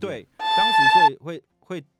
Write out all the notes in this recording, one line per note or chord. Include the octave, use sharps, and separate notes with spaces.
A5